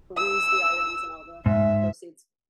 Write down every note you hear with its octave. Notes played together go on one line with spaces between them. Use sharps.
E6
G#2 E5